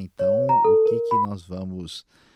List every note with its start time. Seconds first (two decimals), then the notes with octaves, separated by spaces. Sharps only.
0.19 C#5
0.49 A#5
0.64 A4
0.86 A#4
1.11 B5